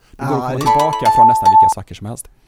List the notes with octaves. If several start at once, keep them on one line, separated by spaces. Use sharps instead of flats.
D6
E4 A4 D5 B5
B5
B5
A5
A5